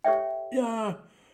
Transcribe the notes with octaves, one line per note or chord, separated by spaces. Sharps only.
G4 A4 C#5 E5 G5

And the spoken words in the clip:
Ja,